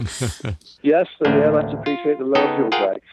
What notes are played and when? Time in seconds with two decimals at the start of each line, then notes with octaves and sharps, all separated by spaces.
1.25 A1 D2 A3 A#3 D4
1.86 F4
2.35 C#3 B3 D#4 A4 D#5 G5
2.72 F4 G#4 A#4 F#5 G5